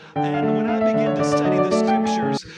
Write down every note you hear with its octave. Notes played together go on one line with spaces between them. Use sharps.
D3 G5
F5
A3
A3 F5
E5
D3 E5
C#5
D3 D5
D5
F#3 D#5
D5
A3 D5
G5
A3
G#5
C#3